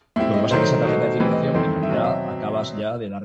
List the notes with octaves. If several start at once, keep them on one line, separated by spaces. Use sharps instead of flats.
A2 G3 C4 E4 E5
D#5
D#3 F#3 A3 C5
B2 A3 D#4
A2 E3 G3 C4 B4
D#5
D#5
E2 D#3 A3 C4 E4 C5
E5
B2 F#3 C4 D#5
E5